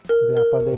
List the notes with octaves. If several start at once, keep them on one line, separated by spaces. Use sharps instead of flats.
A#4
A#4